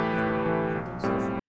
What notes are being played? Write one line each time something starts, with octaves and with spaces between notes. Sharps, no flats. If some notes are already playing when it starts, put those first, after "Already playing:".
Already playing: A2 E3 A3 G4 B4
A2
E3 A3
B1
A2 G3 C4